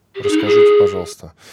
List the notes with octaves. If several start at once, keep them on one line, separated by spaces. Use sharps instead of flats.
G4
G#4
D#4
E4
G#4